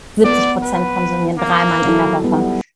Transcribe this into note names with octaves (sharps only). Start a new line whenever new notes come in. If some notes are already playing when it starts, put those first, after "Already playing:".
B3 D5
B4
A#3
F#3 E4 A4
G3 B3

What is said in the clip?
70 Prozent konsumieren dreimal in der Woche